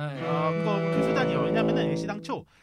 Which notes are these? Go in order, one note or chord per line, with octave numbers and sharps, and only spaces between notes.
E3
A1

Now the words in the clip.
네. 아, 그 그거 그 수단이에요. 왜냐면은 애시 당초